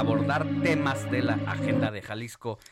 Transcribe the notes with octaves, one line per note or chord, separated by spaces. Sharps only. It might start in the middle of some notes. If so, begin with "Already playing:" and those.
Already playing: G#2 D#3 C#4 D4 C#5 D5
D4 D5
D4 D5
C#4 C#5
C4 C5